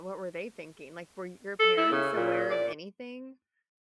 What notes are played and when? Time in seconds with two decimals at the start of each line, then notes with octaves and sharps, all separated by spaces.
1.59 A4
1.77 E4
1.91 C#3
2.15 A#2
2.51 D5